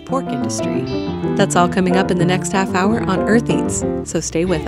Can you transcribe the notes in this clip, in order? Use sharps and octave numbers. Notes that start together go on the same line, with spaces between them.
F3
B3 F4
A2
F3 B3 E4
C3
G3 D4
F2
E3 G3 B3
D3
F3 B3
F3
C4 F4 B4
E2
D3 F3
F3
B3 F4
G2
E3 A3
E3
G3 B3 F4 C5
D3
F3 B3 D4 A4
G2
F3 C4 G4